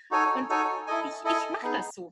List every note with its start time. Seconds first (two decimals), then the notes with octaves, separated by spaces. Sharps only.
0.11 D#4 F#4 A4 C#5 G#5
0.49 D#4 F#4 A4 C#5 G#5
0.87 E4 A4 D#5 G#5
1.24 E4 A4 D#5 G#5
1.63 B3 D#4 G#4